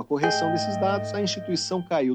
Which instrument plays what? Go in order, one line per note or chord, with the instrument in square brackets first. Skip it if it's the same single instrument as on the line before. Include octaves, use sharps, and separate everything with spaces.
[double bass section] G#2 A3 [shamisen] G#4 [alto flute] D#5 [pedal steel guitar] G5